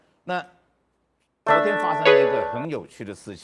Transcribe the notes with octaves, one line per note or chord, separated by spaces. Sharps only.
A3 D4 E5
G#4 B4 C#5